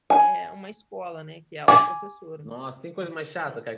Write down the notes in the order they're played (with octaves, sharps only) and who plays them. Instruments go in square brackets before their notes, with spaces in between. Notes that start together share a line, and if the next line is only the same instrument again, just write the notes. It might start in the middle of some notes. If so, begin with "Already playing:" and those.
[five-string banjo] G#5
[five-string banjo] G#5 [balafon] D6